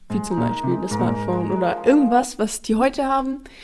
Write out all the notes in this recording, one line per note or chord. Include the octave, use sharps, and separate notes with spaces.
G#2 G#3
D#4
A#2
A#4
C3
G#3
G#2 A#4
A#2
G#2
A#4
G#3
G#3
F3
F3